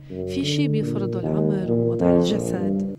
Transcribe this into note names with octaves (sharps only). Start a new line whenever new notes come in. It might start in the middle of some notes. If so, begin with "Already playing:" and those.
F#2
D3
A#2
D#2
A#2
F2
A#1
G2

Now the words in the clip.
في شي بيفرضه العمر ووضع الجسد